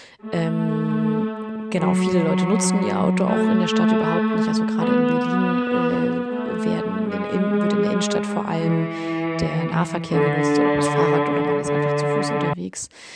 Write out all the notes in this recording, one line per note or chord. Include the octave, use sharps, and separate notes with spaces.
A3
F#3
A3
B3
A3
G#3
E3
D3
D3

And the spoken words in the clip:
Ähm, genau, viele Leute nutzen ihr Auto auch in der Stadt überhaupt nicht. Also gerade in Berlin äh, werden in, in, wird in der Innenstadt vor allem der Nahverkehr genutzt oder das Fahrrad oder man ist einfach zu Fuß unterwegs.